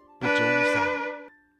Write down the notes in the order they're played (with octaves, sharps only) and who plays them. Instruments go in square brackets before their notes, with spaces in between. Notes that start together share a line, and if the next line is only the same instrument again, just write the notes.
[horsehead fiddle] D4 B4